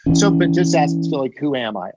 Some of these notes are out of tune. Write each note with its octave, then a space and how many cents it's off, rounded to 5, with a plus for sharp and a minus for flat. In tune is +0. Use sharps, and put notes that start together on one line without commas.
E3 +10 C#4 +10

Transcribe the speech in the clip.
So, but just ask like, who am I?